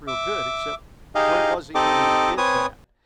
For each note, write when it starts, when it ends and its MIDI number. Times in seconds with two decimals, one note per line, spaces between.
0.07 0.75 76
0.07 0.75 86
1.15 1.53 63
1.15 1.53 67
1.15 1.53 68
1.15 1.53 75
1.15 1.53 77
1.75 2.34 60
1.75 2.34 63
1.75 2.34 67
1.75 2.34 69
1.75 2.34 75
1.75 2.34 86
2.37 2.66 60
2.37 2.66 71
2.37 2.66 73
2.37 2.66 80
2.37 2.66 87